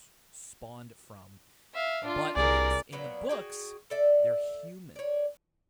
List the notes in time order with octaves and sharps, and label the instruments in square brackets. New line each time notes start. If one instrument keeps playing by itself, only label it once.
[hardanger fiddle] E5 F5
D4 F4
[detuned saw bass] C2 [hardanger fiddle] G#4 A#4 [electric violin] D5
[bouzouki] A#2 F#3 B3 D5
F#4 G#4 G5
A4 D5 E5
C#5 D5